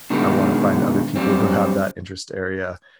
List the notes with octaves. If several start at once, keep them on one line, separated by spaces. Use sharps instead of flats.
B2 D3 D#3 G#3
F#2 G3 C4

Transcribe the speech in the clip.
I want to find other people who have that interest area